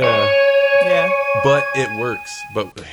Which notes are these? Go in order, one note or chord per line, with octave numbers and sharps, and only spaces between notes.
C#5 G#5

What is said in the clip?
yeah. Yeah. But it works. But